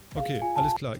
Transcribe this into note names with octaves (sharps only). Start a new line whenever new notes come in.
G#4 F5
F4 G#5
A5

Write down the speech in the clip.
Okay, alles klar.